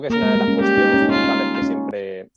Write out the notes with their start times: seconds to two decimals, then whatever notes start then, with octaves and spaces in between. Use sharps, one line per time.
0.10 A#3 A#4
0.23 G#3
0.35 G3
0.48 C#4
0.61 C#4 G4
0.77 D#4
0.94 C#4
1.02 D#4
1.09 C#4 F4
1.16 D#4
1.24 C#4
1.62 C#4